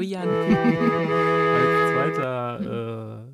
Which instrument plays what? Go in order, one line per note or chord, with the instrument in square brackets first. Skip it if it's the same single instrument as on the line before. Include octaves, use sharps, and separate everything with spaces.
[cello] E3 [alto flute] A4
[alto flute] G4
G#4
G#4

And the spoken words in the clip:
Jan. als, zweiter,